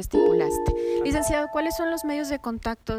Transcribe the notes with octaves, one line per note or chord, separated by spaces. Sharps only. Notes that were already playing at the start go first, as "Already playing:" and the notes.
D4 F4 G#4 A#4 A5
E5 A5